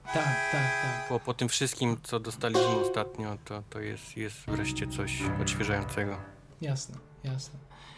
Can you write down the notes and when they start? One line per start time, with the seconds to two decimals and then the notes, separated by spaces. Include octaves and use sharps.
0.07 E4 G#4 G5
2.54 F4 F#4 C5
4.48 C2 C#3 F#3 D#4
5.19 A1 G2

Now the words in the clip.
Tak, tak, tak. Po, po tym wszystkim, co dostaliśmy ostatnio, to, to jest, jest wreszcie coś odświeżającego. Jasne, jasne.